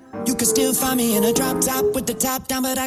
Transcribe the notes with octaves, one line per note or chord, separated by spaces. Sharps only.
G#2 D#3 G3 A#3
F#2 D#3 G#3 B3 A4
D#2 D3 F3 A#3
D3 F3 A3 A#4
A2 E3 G#3 B3 E4
E2 C3 D#3 G#4
D3 F3 A3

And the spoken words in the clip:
You can still find me in a drop top with the top down, but I